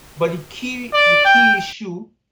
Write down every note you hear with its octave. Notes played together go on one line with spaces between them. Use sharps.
D5
G5